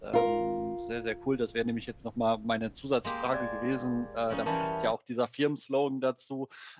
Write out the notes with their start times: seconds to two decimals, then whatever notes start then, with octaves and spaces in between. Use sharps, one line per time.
0.13 F4 A#4
3.05 G#3 A#3 G4
3.34 D5 G#6
4.30 F3 C#4 D#4
4.46 E3 G3 C#4 A#4 A5